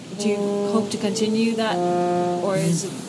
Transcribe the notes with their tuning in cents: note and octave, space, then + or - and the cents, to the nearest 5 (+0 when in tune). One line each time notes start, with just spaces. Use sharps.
G#3 -40
A4 +20
F3 +20